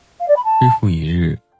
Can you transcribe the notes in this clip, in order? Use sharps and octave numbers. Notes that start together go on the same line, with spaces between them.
F5
D5
B5
A5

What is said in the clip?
日复一日，